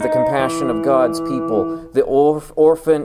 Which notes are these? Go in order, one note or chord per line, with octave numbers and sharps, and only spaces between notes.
D#4
E3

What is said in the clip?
the compassion of God's people, the orphan